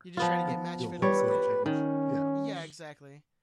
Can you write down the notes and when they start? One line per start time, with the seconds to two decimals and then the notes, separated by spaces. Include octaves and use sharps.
0.17 F3 B3 F4
1.02 G3 B4 C#5
1.66 D#3 C#4